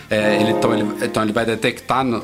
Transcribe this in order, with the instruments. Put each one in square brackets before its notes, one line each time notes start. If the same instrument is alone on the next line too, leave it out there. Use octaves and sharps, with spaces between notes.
[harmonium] C#3 F3 [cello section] G#3 D#4 F4